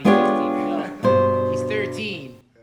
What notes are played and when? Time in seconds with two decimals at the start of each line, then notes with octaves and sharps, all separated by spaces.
0.05 G#3 B3 D4 F4 G4 C#5
1.03 G2 B2 C5